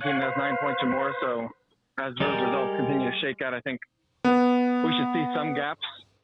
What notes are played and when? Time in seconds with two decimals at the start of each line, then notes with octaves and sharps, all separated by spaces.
0.01 C#5 F5 F#5 G#5
0.22 B4 C5
2.20 G3 G#3 G4 A#4 D5
4.24 B3